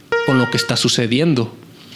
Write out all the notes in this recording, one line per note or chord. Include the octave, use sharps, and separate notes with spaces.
A#4